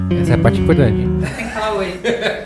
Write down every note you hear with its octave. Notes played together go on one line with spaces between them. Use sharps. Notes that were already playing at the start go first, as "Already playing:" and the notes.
Already playing: F#2
F3
C#3
E3
F#2
G3
D#2 F#3
F3
D#2 F#3
D#2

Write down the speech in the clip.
Essa é a parte importante. Tem que falar oi.